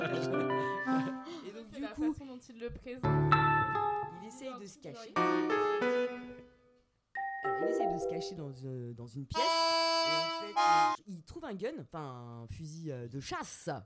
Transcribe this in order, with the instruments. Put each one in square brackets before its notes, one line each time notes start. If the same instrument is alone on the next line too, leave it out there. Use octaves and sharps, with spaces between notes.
[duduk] C3 [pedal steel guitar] F4
[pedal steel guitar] D4
D5 B5
[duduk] C4
[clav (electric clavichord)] D2 A2 A4
[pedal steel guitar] A5 E6
[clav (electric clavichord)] G#4
[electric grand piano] F3 D#4 F#4 D6
G#4 A4
B3 B4
[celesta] G5 A#6
G4 G5 E6 A#6
E4 F4 G4 A#4 B4 D#5
E5 F5 G5
G4 B4
[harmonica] E4
D#4 F4 G#5